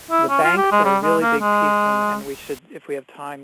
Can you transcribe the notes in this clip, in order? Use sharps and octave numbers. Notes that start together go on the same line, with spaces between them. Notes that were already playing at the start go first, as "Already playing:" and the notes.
E4
C#4
F4
G4
G#3
G3
G#3
A#3
G#3